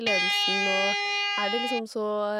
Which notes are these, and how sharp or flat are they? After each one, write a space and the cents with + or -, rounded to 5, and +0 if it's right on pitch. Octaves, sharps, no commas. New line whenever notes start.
G#4 -35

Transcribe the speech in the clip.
i ledelsen, og er det liksom så